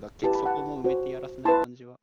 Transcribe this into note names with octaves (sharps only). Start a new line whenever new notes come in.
E4 G4 B4 A5
B5
F#5 A5
F#4 C5
E4 B4 A5 C6